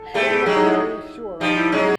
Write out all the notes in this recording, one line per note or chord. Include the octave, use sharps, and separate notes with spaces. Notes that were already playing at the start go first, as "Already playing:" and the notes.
Already playing: A4
G3 A3 G#4
G#4
F#3 G#3 G4
D#4
E4
F3 G3 D#4
E4
F#3 G#3 C#4